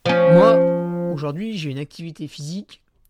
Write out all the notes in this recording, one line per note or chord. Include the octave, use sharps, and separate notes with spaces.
F3 C#4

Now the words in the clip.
moi, aujourd'hui, j'ai une activité physique